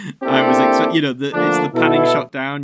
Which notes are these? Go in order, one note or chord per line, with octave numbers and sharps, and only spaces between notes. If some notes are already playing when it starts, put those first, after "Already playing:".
A#3 C4 D4 E4 G4 A4
D3 F3 A3 A#3 D4
B2 E4 A4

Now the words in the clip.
I was expecting. You know, the it's the panning shot down.